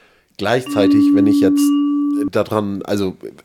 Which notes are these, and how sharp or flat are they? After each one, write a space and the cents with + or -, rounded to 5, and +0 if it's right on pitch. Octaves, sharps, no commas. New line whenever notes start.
D4 -40
D4 -30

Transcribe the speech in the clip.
Gleichzeitig, wenn ich jetzt daran, also